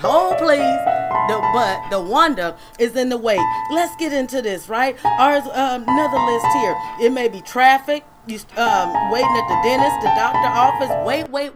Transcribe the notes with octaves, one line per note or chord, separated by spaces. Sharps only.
C#5 D#5
D5 E5
D#5 F5
E5 F#5
C6
A5 B5
A5 B5
A5 B5
G#5 A#5
A5 B5
A#5 C6
A5 B5
G5 A5
G#5 A#5
A#5 C6
A5 B5
G#5 A#5
G5 A5
A5 B5
G#5 A#5
D5 E5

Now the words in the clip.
Hold, please the but the wonder is in the wait. Let's get into this, right? Ours um, another list here. It may be traffic you um waiting at the dentist, the doctor office, wait, wait,